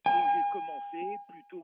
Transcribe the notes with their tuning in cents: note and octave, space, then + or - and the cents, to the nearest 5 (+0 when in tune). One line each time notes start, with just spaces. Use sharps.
G#5 -40